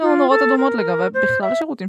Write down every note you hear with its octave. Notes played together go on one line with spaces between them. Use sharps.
F4
A4
A#4
C5
E5